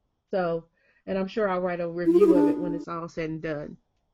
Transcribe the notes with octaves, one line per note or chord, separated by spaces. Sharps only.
E4
F4
G#4
E4
D4